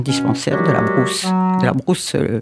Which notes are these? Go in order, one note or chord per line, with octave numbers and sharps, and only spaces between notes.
B2 C#4
A#2 F#3 G#3 F#4 G4
F#3